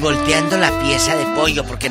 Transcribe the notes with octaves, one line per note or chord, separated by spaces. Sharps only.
D4
E4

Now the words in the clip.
volteando la pieza de pollo porque